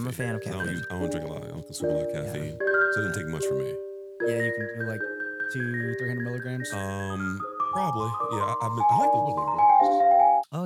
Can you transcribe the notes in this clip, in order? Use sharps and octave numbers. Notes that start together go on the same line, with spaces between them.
G4 A#4 D5 G#6
G6
D4 G#4 D5
D4 F4 A#4 D5
G4 D5 G#6
G6
F6
G6
G4 D5
F4 A#4 D5 G#6
A#6
G#6
G6
D#4 G#4 C5 G6
G6
G6
G#6
A#6
G4 D5 G#6
A#6
G#6
G#6
G6
D4 G#4 D5 A#6
G6
G#6
G#6
D#6
F6
D#4 G#4 C5 D#6
D6
G#5
A#5
C6
D#6
D#4 A#4 D5 D6
A#5
C6
A#5
G#5
A#5
D#4 A#4 D5 G#5
C6
A#5
G#5
G5
D4 G4 C5 F5
F5
G5
G#5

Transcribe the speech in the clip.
I'm a fan of 'Cause I don't, caffeine. use, I don't drink a lot. I don't consume a lot of caffeine. So it doesn't Yeah. take much for me. yeah, you can do like two, three hundred milligrams. Um, probably. Yeah. I, I've been. I like the what are they ghosts? oh